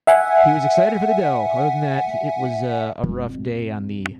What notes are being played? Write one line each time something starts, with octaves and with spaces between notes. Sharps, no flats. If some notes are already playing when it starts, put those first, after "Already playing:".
E5 F#5 G#5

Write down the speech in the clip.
he was excited for the dough. Other than that, it was a, a rough day on the